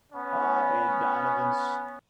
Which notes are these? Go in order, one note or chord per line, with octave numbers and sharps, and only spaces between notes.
B3 C#4